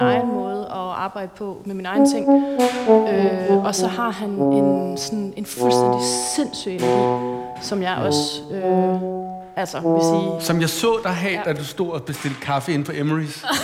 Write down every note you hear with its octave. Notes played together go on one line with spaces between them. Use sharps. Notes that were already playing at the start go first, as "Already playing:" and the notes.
Already playing: B3
C#4
C#4
B3
A3
G3
G3
F#3
C#3
B2
B2
D3
F#3
E3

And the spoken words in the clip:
egen måde at arbejde på med min egen ting. Øh, og så har han en, sådan, en fuldstændig sindssyg energi, som jeg mm. også øh, altså, vil sige, Som jeg så dig have, ja. Da du stod og bestilte kaffe ind på Emery's